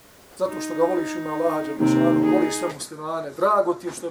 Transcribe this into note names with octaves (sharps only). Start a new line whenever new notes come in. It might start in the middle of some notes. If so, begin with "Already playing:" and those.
D#4
D#2 C3 C4
D#4 G#4